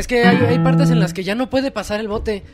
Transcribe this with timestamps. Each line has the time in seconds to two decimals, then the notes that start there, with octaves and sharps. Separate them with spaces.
0.23 F#3
0.32 D3
0.40 G#2
0.49 E3